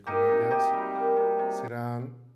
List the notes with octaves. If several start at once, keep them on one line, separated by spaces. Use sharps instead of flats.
A#3 D#4 G4
C3
C3 D#4 G4
G3
A#3
C3
C3